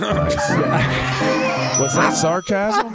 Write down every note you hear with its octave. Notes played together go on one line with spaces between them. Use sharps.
D2 D5
C3 F3 A3 D4
D#5
C3
D#3 A3 C4 D#4 C5
F5
C3 D#5
F5
D#3 A3 C4 D#4
G5